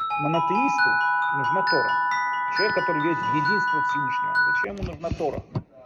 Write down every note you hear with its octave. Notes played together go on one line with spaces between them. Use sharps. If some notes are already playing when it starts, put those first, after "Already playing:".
Already playing: E6
G#5
B5
G#5
F#6
B5
D#6
B5
F#6 A6
B5
D#6 B6
B5
F#6 A6
B5
D#6
B5
F#6
B5
D#6
B5
F#6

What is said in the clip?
монотеисту нужна Тора? Человек, который верит в единство Всевышнего, зачем ему нужна Тора?